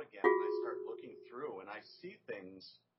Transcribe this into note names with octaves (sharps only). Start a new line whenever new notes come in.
F4 F#4 G#4